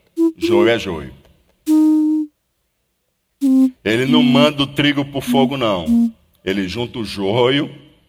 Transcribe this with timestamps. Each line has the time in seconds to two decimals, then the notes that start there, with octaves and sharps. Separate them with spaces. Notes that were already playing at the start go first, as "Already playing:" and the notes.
0.17 E4
0.42 E4
0.47 F4
1.67 D#4
3.42 C#4
3.47 C4
4.07 B3
5.27 B3
5.87 A#3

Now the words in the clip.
Joio é joio. Ele não manda o trigo para o fogo, não. Ele junta o joio